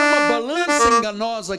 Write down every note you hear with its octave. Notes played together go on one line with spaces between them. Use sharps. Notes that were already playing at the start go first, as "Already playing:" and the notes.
Already playing: D4
F4
D4
A#3
A#3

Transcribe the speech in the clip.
uma balança enganosa,